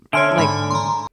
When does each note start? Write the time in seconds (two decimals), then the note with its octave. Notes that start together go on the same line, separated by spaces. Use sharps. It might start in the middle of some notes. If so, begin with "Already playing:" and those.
0.13 D3 C#5 E5 G#5 C6 F6 D7
0.38 G#2 G#5 B5
0.71 A#5 C6